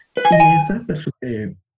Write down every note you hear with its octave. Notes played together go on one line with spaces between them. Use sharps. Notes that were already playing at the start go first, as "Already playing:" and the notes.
B4
G#5
D#5
G#5